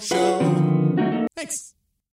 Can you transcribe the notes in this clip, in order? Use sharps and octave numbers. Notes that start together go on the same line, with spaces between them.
F4 G#4 B4 F#5
D3 D#3 F3 B3 C4
F#3 A3 D#4 F#4
A#3 D#4 A4